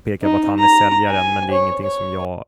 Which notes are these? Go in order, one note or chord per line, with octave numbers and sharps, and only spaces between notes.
D#4
A#5
G#5
C#5
C#5